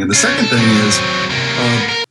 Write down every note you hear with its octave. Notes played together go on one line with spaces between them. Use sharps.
C#4 F4
A4
F#3 C4
C3 A#3
A#3 B3
A#4